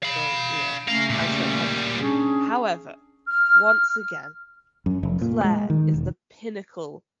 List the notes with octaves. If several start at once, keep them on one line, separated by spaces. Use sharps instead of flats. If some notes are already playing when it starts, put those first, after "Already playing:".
F5 B5
C#3 A3 C#4 A#4 F5
A#2 G3
C#4 D4 G#4
F6
F#2
F1
A#2
G#3
D#3
E1